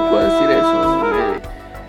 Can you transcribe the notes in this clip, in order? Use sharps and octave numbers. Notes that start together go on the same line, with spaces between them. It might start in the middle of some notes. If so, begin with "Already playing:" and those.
Already playing: E4
A#4
G#4
G4